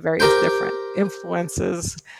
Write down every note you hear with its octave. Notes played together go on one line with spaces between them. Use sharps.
G4 A#4 C5 G5